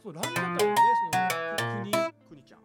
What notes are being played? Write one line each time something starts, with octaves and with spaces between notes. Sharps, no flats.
B4
F3
G#3
A#5
F#3
E3
A#2
E4